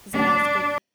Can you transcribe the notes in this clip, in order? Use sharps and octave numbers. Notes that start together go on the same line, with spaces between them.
D4